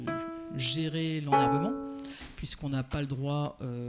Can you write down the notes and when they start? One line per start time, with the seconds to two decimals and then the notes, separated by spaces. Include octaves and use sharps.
0.07 E4
1.32 C#4 A4 B4 G#5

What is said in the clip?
gérer l'enherbement, puisqu'on n'a pas le droit